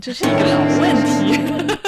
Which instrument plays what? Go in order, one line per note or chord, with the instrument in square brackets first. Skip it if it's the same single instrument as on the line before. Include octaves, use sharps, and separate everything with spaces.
[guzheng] A2 D#3 C#5 [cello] A#3 C4 [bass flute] D4